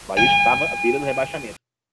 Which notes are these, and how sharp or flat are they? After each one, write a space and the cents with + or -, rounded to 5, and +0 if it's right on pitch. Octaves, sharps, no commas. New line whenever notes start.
G#5 -40